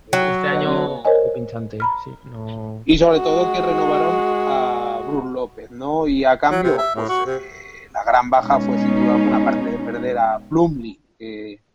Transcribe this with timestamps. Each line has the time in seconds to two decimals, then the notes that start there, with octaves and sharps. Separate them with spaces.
0.13 F#3
1.05 A#4 C5 C#5 D#5 G#5
1.80 A#5 B5 F6
3.14 G#3 F#4
6.51 F#3
6.63 C3
6.78 E5
6.95 A2
7.08 F#4
7.26 C3
8.39 B2 G#3 C#4 D#4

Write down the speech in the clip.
Eh, Este, año, un poco pinchante, sí. No... y sobre todo que renovaron a Bruce López, ¿no? Y a cambio, pues eh, la gran baja fue sin duda alguna, aparte de perder a Plumlee, que